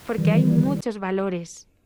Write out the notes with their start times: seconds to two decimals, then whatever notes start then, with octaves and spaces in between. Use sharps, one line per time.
0.18 D#3 E3 G3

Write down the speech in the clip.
porque hay muchos valores